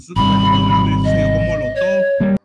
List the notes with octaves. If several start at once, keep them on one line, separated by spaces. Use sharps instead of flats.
G#1 C3 G3 B5
D#5
C#5
G3 A#3